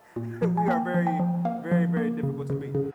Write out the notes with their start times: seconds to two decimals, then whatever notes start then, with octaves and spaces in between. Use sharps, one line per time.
0.16 A#2
0.42 F3
0.57 G#5
0.68 A#3 G5
0.94 F3
1.07 G5
1.20 F3
1.45 A#3 F5
1.72 F3
1.97 A#3
2.23 C#3
2.50 C#3
2.75 C#3